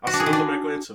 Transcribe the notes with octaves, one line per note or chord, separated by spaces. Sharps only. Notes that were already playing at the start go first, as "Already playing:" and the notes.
F#4
D4
G#4
D#3
D4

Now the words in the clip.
Asi o tom jako něco